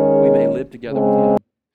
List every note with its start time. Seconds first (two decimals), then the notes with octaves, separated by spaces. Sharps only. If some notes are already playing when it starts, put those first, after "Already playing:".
Already playing: D#3 G#3 C#4 G#4 C#5
0.88 C#3 G#3 C4